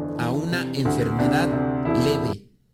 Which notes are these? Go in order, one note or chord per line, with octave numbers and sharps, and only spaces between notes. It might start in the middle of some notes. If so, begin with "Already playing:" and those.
Already playing: G1 F2 E3 D4
E3
C3
D2
C3 D4
C3
E1 E4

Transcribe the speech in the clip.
a una enfermedad leve.